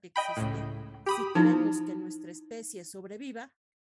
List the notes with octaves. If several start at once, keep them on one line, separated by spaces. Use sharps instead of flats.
D#5 G5 B5
C#2 A2
G4 B5 D#6
F3 D#4 E4